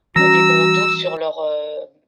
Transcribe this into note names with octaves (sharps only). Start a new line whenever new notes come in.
E3 G3 C#4 F#4 A#5 E6